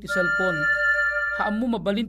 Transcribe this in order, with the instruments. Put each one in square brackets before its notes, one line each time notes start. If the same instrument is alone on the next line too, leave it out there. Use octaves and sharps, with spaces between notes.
[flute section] D5 F6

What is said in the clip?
ti cellphone, haam mo mabalin